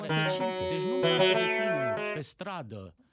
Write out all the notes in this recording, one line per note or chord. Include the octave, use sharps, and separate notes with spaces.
D#3
F#3
F#3
E3
F#3
A3
G#3